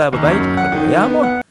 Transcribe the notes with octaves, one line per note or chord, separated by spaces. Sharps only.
D#2
F#2
F#5
D#3
B3
F#5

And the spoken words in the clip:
היה בבית, אבל הוא היה המון.